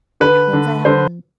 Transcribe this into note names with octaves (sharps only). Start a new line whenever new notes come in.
D3 B4
D3
D3 C5